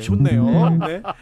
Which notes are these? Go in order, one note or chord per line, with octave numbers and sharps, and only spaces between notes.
G2
C#3
A#2
A#3
E3